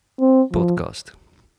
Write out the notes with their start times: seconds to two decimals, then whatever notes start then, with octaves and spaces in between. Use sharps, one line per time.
0.20 C4
0.52 F3